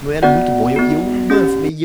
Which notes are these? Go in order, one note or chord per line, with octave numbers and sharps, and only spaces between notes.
B3 F#4 D5 F#5
B3 F#4
C#4 G4